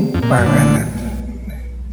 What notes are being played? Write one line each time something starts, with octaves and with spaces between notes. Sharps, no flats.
F2
A#2
C3
F#2
D3